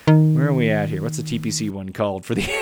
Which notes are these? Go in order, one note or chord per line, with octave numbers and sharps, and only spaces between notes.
D#3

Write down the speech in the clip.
Where are we at here? What's the TPC one called for the